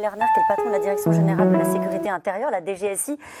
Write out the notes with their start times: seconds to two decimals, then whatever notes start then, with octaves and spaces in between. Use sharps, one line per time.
0.21 A5
0.58 G#4
1.06 E3
1.39 F#3
1.54 E4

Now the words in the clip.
Lerner, qui est le patron de la Direction générale de la sécurité intérieure, la DGSI,